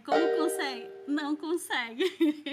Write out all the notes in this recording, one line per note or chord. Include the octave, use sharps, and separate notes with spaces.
G4 A#4 D#5 F#5